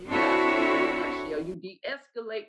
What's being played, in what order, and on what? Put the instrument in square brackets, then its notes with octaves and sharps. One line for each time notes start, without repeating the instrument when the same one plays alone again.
[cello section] C4 D4 E4 F#4 A4 C#5